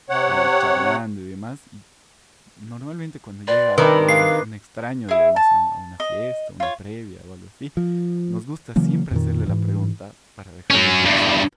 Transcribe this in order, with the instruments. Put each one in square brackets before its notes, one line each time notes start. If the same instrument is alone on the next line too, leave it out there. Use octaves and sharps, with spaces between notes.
[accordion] C3 C#5 F#5
[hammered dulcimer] B4 G5 C6 [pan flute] D5
[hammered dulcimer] C3 G3 D4 [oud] D#3 [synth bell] B4 [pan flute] B5
[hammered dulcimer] G#4 B4 [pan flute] F5 [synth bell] C7
[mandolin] E4 G#4
A5
D#5
F4 C#5
[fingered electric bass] F3
C#3 E3 F#3 A#3
F2 A#2 D#3
G#2 E3
[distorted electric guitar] F#3 C#4
E2 G2